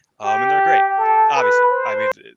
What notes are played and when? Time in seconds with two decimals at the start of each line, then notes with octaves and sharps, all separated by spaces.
0.24 G4
0.98 A4
1.35 B4
1.72 C5